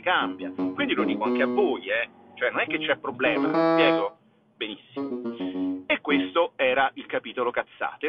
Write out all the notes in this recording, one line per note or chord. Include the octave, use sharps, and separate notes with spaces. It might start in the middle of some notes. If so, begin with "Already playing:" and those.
F#2
F#2
F#2
F#2
G#2
F#2
G#2
B2
D#3
D#3
C#3
D#3
E3
C#3
B2
A#2
F#2
F#2
F#2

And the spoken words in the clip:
cambia, quindi lo dico anche a voi, eh? cioè non è che c'è problema, mi spiego? Benissimo. E questo era il capitolo cazzate.